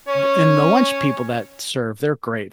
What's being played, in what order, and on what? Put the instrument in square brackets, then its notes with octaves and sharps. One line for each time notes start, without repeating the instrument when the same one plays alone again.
[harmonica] C#4 C#5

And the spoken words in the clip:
and the lunch people that serve, they're great.